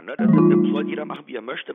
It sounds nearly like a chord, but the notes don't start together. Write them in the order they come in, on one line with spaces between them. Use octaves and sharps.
A3 G3 E3 D#4 F4